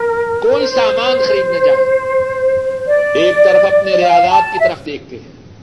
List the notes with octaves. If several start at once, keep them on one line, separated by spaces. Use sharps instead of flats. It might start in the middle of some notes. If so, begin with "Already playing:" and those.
Already playing: A#4
C5
D5
F5
A5
E5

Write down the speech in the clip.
کوئی سامان خریدنے جائیں۔ ایک طرف اپنے ریاضات کی طرف دیکھتے ہیں